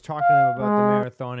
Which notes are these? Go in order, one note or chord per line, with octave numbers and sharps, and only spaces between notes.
F5
G#3